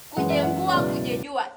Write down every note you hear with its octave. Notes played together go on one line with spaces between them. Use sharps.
F#2 E3 G#3 C#4 F#5
E5
F#5
C#5
C#2 B2 F#3 B3 E4 D5